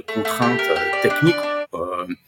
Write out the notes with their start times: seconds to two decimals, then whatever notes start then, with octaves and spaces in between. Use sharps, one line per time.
0.08 A3
0.25 A3
0.42 G4
0.59 A#4
0.76 G4
0.93 D5
1.10 D4
1.27 D5
1.43 D4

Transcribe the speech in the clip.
contraintes euh, techniques euh,